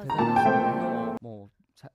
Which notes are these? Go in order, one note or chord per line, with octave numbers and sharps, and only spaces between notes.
A#5
A#2 A5
G5
A3 C4